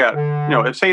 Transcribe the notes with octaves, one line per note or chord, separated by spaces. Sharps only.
D3